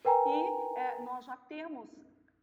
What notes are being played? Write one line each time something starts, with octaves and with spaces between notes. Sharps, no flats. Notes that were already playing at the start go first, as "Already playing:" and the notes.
A#4 B4 G5 G#5 A#5